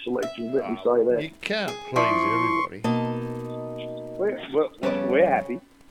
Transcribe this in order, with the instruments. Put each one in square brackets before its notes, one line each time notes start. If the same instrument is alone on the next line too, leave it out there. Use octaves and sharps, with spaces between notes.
[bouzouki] E5
G#4
[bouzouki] F3 E4 D5 [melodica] C6 C#6
[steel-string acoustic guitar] B2 A#3 D#4 D#5 A5
[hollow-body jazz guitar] F2 B3 C#4 [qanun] C#3 A5 D6 [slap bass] G3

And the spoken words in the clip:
selection. Let me oh, say oh, that. you can't please everybody. We're, we're, we're- we're happy.